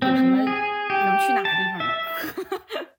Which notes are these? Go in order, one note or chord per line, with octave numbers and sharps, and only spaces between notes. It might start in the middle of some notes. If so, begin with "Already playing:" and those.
C4
G#4
G4
A5
E5